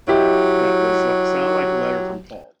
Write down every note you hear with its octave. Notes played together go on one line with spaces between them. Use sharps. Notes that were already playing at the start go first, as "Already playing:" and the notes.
F#3 E4 G4 D#5